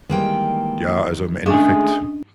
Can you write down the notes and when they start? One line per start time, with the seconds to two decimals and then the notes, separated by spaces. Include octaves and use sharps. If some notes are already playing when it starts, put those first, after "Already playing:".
0.09 D#3 E3 G3 G#3 A#3 G5
1.46 G#3 A3 C#4 D4 G#4 D#5 F5